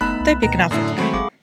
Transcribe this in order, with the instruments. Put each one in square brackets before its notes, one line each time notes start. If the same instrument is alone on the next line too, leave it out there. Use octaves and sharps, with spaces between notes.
[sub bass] F#1 [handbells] A3 B3 A5 [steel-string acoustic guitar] D#4 [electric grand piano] B5 F#6
[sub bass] C2
[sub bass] D2 [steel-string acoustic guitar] B2 D#3 [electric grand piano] A#5
[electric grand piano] F#2 D3 [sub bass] A2 [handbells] A3 D#6 C7 [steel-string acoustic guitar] E4 D5
[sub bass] D#3 [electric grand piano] F#3 C4 [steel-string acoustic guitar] G#3 A3 [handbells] F#5 B5 C#6
[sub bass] G1 [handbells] G#4 F5 D6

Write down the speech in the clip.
to je pěkná fotka